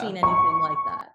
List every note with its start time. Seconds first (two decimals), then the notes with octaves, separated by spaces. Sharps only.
0.23 C#6